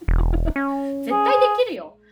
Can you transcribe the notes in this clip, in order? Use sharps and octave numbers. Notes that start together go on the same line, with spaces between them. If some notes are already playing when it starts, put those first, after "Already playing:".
E1
C#4
G#4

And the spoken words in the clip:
絶対できるよ。